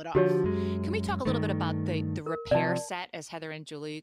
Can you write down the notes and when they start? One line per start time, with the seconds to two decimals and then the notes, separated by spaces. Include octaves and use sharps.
0.15 D3 D#3 F3 F#4 G4 C#5
0.44 F#2 G#3
1.25 G2 D#3 A3
2.26 A#4
2.51 C3 F3 D5 A5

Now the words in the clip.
it off." Can we talk a little bit about the the repair set, as Heather and Julie